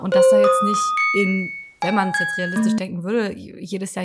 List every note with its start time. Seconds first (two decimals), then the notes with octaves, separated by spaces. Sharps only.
0.12 C5
0.44 D#6
0.74 D#6
0.97 C#7
1.82 G#5
2.14 G#6
2.56 A3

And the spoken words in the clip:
Und dass da jetzt nicht in wenn man es jetzt realistisch denken würde, jedes Jahr